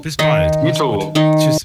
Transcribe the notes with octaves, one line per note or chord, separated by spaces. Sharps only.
D#3 D#4
D#3 D#4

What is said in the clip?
Bis bald. Tito. Tschüss.